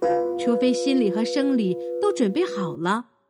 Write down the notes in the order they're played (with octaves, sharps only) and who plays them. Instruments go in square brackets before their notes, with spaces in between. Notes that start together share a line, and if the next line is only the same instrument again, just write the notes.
[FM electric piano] F4 B4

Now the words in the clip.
除非心理和生理都准备好了，